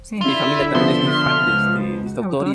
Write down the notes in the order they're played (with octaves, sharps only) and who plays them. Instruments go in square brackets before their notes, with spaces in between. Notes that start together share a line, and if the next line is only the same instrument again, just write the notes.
[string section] D3 E5 [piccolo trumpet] E4 [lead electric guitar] F4
[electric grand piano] F3 B3 [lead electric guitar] C6
[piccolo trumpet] F6
[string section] C#2